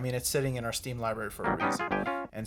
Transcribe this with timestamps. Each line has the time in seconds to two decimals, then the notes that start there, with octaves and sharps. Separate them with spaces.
1.44 A1 F#3 G3 A#3
1.60 G3 B3 C#4 D#4 D#5 G5
1.80 F4 G#4
1.91 G1 G2 G4 G5 G#5
2.06 C#4 F4 F5